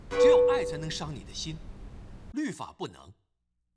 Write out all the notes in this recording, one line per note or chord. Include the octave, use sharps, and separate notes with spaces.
G2 B4 C#5 G5